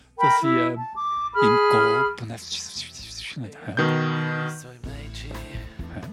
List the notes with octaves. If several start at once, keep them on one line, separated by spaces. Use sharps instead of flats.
A#4 G5 B5
E4
A5
D6
G#4 B5 F6
B2 D#3 B3 G6